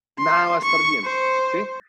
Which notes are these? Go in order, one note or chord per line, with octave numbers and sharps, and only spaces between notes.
C6
C#6
C5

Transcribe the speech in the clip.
nada va a estar bien, ¿sí?